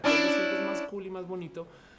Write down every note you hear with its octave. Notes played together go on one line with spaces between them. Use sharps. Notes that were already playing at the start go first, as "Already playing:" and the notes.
C#4 D4 E4